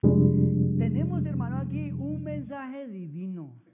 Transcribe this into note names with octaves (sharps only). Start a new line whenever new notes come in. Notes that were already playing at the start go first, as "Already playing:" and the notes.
F2 C3 F3 G3 G#3 D4